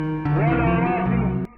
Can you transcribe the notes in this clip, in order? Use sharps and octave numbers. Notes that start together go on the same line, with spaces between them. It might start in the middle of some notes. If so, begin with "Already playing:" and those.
Already playing: D#3
D3
D#3
C#2 C3 E3
F3
F#3
C2 C3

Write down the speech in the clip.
wala wa wapi?